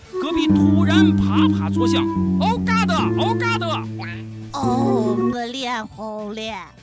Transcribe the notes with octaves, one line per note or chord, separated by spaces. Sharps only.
F#4
F4
E4
D#4
G2 D4
D#4
D#4
E4
F#2
F#2
A2 F4
A#2 F#4
G4
F#4
F#4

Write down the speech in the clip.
隔壁突然啪啪作响。Oh God！Oh God！哦，我脸红了。